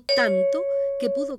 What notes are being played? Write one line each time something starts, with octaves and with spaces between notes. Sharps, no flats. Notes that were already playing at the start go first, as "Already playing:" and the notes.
C#5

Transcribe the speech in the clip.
tanto que pudo